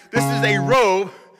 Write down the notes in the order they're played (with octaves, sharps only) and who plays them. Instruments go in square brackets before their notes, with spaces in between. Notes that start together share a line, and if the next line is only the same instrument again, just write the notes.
[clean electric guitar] C#3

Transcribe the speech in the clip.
This is a robe